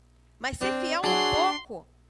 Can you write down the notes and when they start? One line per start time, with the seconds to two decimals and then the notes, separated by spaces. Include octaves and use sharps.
0.61 C4 D4
1.04 F#3 D4 F#4 G#4 C6